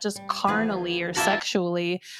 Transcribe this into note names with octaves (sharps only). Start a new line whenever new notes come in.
G3
D2 E3 F3 B3 G#4 B4
A#3 E4 F#4 E5 A5